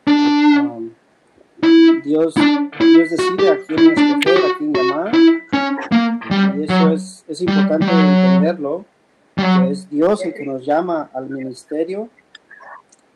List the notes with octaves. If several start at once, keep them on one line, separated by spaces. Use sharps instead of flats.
D4
E4
E4
D4
E4
F#4
G4
E4
D4
G4
F#4
F#4
E4
C#4
A#3
G3
F#3
G3
G3
F#3
G3
F#3